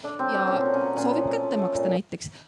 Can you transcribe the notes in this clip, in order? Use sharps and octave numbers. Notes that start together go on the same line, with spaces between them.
A3 D4
F#3 C4
F#3 D4
A#2 C#4
C4
F#3
C#4
F#3
A#2 C#4
F3
A3
F3
A3
A#2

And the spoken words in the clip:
ja soovib kätte maksta näiteks